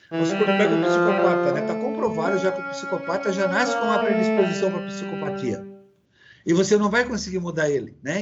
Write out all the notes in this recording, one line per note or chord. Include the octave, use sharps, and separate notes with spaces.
E3
G3
G3
E3
F3
G3
F3
A3
C#4
A#3
A3
G3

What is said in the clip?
Vamos supor, pega um psicopata, né? Tá comprovado já que o psicopata já nasce com uma predisposição para psicopatia. E você não vai conseguir mudar ele, né?